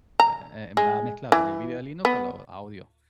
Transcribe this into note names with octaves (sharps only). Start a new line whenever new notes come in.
A#5
G#3
E3
B3